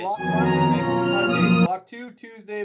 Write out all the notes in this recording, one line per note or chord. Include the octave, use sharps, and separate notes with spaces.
F2 D#3 F#3 B3 G#5
A#5
B2 F#3 C#4 F4 A#5
F6
F#2 F3 A#3 F4 D#6